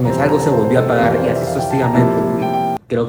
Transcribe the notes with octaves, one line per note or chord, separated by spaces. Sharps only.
F2 E3 G3 C4 A#5
A5
A#5
A5
C5
C5
A4
G4
F2 C3 E3 A#4
C5
D5
E5
F5
G5
A5
A#5
C3 F3 A#3 E4 A5
G5
G5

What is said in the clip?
me salgo se volvió a apagar y así sucesivamente. Y creo